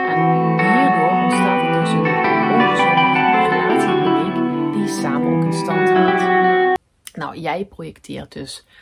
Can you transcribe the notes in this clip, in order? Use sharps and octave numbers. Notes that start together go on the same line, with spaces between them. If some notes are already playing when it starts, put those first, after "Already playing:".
Already playing: C4 F#4
E3
A3
F#3 F#4 A4
F#3
B3
C4 G4 B4
E3
A3
C4 F#4 A4
E4 G4
D3
F#4
G3
B4 D5
C4 G5 B5
G5 B5
F#3
F#5 A5
A3
A4 C5
C4 F#4 A4
E4 G4
D3
F#4
F#3
E4
B3
D3
G3
B3
E3
G3
F#3 F#4
F#3 E4
G4
C4 F#4
C4 F#4